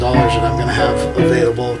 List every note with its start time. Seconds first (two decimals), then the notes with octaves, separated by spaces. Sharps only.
0.14 C#3 C4 C#4 F5 A5 B5
0.77 D3 B3 C#5
1.18 E3 D4 E4 B4